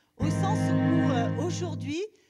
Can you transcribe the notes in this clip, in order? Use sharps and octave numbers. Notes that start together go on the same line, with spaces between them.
G#2 D#3 E3 C4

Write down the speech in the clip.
au sens où euh, aujourd'hui,